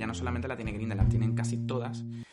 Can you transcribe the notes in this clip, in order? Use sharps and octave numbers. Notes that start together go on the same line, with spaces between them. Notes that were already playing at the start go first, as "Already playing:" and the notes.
Already playing: F2
G#2
A#2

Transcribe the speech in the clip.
ya no solamente la tiene Grindr, la tienen casi todas,